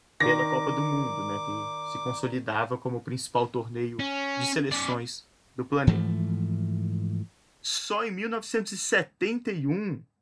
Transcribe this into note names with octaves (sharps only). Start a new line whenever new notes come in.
D#3 D5 A#5 D6 A#6
C#4
C#4 D5
G#2 E3 F3 A3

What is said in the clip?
pela Copa do Mundo, né, que se consolidava como o principal torneio de seleções do planeta. Só em 1971